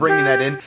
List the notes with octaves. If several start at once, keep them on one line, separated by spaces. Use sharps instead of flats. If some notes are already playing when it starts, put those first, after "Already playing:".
G4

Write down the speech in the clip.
bringing that in.